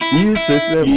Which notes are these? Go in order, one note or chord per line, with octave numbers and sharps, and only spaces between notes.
E4
E4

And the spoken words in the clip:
Isso, esse mesmo.